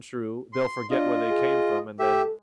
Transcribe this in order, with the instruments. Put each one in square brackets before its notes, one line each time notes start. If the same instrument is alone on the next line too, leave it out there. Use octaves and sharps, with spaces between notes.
[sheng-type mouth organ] C6
[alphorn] D4 [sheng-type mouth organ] F4 D#5
[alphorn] G#4
[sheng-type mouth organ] G4 E5 [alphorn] A4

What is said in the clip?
true, they'll forget where they came from and then